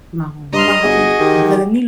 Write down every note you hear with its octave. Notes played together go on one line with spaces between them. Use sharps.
G2 D#5 A#5 C6 F6
G1 F#4 G#4
D#3 G4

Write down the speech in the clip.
מה ראו? מה ראו, אבל אני